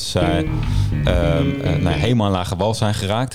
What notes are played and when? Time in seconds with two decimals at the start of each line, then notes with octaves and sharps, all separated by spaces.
0.22 D#3
0.47 D1
0.66 G1
0.92 D2
1.04 B1
1.22 D3
1.36 C#3
1.65 D3
1.90 D3